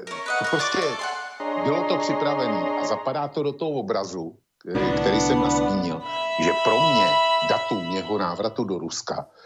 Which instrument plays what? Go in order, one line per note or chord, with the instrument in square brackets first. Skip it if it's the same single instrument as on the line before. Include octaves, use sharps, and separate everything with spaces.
[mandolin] C#4 A#4
B4 D#5 F#5
A#4 C#6
F4 D5 C#6 D6
A4 D5
F#5 G#5 C6
[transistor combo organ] D4 G#4 C#5 D#5 A#5 C6
[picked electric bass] C2 A2 D3 [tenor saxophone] B3 [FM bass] D4
[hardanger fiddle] E5 B5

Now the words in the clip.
to prostě bylo to připravené a zapadá to do toho obrazu, eh, který jsem nastínil, že pro mě datum jeho návratu do Ruska